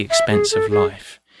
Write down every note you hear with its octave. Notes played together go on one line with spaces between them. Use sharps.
E5
G#4
A4
G#4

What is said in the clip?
expense of life.